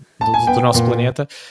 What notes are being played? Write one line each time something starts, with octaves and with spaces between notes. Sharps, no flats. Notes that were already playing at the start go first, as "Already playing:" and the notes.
A5
G#5
B3 G5
A#2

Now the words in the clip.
do, do, nosso planeta,